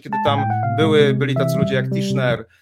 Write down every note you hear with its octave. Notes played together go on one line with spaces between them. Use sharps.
G#3 A5
A2 G#5
G5
A2 F#5
C3 F5
G#3
C3
C3
E3 E5
G3
C3
G3
C3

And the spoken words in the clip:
kiedy tam były, byli tacy ludzie jak Tischner,